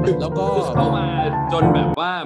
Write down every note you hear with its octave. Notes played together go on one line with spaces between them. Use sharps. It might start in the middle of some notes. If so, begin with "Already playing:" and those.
Already playing: E1 D#2 D3 F3 C5
B4
A#4
B4
C5
D2 C#3 E3 C#5
G5
A5
G#5
E1 D2 D3 F3 F#5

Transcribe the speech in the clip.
แล้วก็คือเข้ามาจนแบบว่า